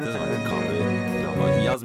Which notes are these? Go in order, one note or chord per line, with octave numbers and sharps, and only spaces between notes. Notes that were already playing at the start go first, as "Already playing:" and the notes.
Already playing: D#5
D#2 C#3 F#3
G#2 F#3 A#3
A#2 F#3 B3 D#5
G#2 F#3 A#3
E2 C#3 F#3 B3 C#5